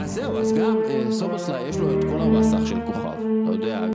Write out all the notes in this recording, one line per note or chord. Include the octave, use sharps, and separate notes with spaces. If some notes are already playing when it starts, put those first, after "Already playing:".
Already playing: G1 G2 D3
A3
F3
D#2 D#3 G3
A3
A#3
A3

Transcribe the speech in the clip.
אז זהו, אז גם אה, סובוסליי יש לו את כל הוואסך של כוכב, אתה יודע,